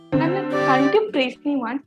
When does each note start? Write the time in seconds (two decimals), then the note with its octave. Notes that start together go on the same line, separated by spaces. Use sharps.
0.12 D3 C4
0.52 G4 D5